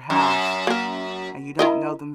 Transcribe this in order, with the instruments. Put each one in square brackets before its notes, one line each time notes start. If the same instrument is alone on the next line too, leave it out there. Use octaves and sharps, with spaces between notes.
[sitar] F#2
[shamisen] A#3 A#4
E4 A#4 D#5